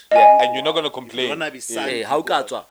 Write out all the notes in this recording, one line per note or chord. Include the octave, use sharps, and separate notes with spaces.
D#5 G#5